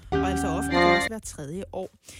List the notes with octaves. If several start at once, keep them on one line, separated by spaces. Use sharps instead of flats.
D#2 C#4 G4 F#5 G6
F3 D5 A#6 C7